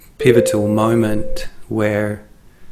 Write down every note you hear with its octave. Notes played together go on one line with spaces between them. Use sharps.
A4
A#4
C5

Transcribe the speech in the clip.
pivotal moment where